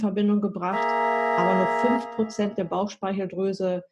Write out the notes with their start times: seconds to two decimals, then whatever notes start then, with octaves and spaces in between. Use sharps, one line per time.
0.73 A#3 G#4 E5 A#5